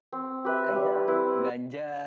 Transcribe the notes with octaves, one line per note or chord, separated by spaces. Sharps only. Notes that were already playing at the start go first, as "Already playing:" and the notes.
C4
G4 B4 E5
G3
C4 E4 B4